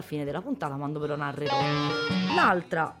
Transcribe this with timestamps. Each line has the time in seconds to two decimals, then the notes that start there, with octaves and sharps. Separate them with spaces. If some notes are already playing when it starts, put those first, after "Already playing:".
1.46 C#5 G#5
1.60 D3
1.90 A#4
2.10 F#3
2.30 G#5 A#5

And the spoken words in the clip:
fine della puntata quando ve lo narrerò. L'altra,